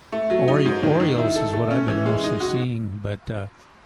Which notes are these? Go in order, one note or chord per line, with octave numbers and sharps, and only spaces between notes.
A3
F#3
D#4
G#2
D#3
D#3
E4
A4
A3
C#4
E3
G#3
D#4
F#4